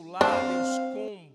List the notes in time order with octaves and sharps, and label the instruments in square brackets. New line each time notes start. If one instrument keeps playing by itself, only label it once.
[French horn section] C4 [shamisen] D4 [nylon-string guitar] C5 [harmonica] F5